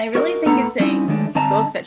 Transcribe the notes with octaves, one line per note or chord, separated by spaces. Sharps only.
F#4 A#4 D#5
A2 B3 A4 B4 F#5 A#5
G3 C4 C#4 D#4 E4
D#3 F#3 G#3 A3 D4
G2 D3 C4 D#5 A5 A#5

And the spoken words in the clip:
I really think it's a book that